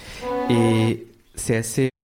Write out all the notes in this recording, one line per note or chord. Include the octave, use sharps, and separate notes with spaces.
B3 C#4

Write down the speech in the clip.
Et c'est assez